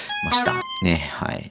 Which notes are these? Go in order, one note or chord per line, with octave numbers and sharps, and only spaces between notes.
G#5
B3
F#4
C6